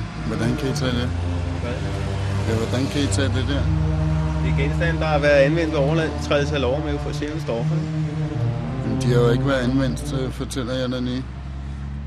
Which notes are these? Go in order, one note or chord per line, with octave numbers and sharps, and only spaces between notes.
D#3
D3
F2
F2
G2
D#3
D3
D#3
D3
D#3
D3
D3
D3
D#3
D#3
D3
D#3
D3
A#2
C3
D3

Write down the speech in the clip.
hvordan kan I tage det? Hvad? Ja, hvordan kan I tage det der? Det er genstande, der har været anvendt ved overtrædelse af lov med euforiserende stoffer. Ikke? Men de har jo ikke været anvendt, fortæller jeg dig lige.